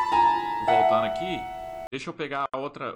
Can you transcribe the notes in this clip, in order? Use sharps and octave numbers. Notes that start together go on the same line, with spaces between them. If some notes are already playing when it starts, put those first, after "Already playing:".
Already playing: A5 B5
G#5 A#5
E5 F#5